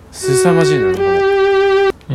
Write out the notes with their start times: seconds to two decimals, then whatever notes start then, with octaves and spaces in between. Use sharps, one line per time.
0.23 F#4
0.97 G4